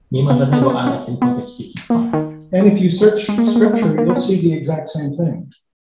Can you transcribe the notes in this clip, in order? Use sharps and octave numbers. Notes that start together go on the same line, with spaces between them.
B3
B3
C#4
B3
C#4
B3
A#3
D#3
F#3
G#3
A#3
G#3
A#3
G#3
A#3
G#3
A#3
B3
C#4